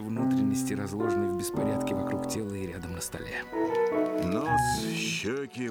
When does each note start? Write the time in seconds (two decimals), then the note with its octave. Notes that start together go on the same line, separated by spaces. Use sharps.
0.16 C3
1.00 F4
1.54 F1
3.52 E4 A4 A#5
3.68 A#4 A5
3.92 D#4 A4 E5 C#6
4.46 C#2 B2 G#5 G#6
4.74 E3 A3